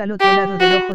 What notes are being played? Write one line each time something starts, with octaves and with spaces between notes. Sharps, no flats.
G4
F#4